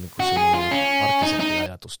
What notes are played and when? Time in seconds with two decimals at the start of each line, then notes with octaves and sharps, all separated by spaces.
0.20 F#4
0.37 G#4
0.54 F4
0.71 C#4
1.23 D#4
1.40 D#4